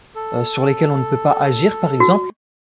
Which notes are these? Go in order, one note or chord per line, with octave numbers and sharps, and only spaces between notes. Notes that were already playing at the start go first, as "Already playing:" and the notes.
A4
F#4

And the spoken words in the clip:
sur lesquelles on ne peut pas agir, par exemple,